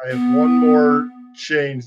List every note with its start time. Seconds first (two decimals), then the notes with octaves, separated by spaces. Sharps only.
0.11 B3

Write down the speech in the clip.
I have one more change